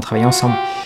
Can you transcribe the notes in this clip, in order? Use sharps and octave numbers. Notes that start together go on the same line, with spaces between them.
F4 F#4
G4